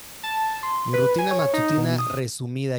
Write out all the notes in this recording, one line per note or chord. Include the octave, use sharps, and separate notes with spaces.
A5
C6
B4
G#5
C#5
D#4
B2
D#6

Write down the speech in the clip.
Mi rutina matutina resumida.